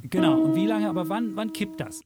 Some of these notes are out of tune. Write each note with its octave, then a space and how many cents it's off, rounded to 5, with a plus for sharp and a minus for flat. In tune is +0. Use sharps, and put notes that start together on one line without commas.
D#4 +40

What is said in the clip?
genau. Und wie lange, aber wann, wann kippt das?